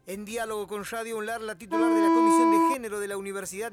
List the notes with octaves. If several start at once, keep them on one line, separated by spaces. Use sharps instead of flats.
E4